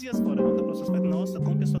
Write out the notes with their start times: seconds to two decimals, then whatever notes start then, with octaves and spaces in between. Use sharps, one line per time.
0.13 G3 A3 A#3 C#4 D#4
0.38 A#3 G4 C5
0.88 F#3
1.39 D3 G#3